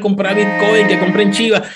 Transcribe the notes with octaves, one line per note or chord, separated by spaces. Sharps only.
F3 D#4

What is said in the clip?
comprar Bitcoin, que compren Chiva,